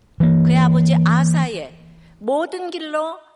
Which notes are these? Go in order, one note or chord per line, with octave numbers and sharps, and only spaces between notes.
E3 A#3